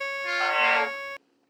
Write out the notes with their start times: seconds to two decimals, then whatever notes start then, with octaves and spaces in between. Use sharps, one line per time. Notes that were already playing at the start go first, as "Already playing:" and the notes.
Already playing: C#5
0.26 F4
0.60 A#3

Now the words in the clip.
um,